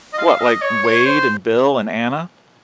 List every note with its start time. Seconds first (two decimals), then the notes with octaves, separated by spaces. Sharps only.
0.13 D#5
0.18 F5
0.40 D#5
0.62 C#5
0.83 C#5
1.06 C5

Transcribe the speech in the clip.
What, like Wade and Bill and Anna?